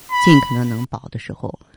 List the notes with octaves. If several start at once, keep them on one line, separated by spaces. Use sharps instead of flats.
B5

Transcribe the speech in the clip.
尽可能能保的时候